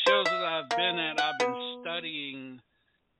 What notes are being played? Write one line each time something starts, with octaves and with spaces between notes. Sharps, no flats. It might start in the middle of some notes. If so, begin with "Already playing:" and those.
C5
E5
A#3
F#5
B3